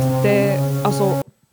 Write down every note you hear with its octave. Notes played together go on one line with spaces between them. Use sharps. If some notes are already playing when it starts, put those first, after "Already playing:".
Already playing: C3 C4
C#3 C#4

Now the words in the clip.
der, also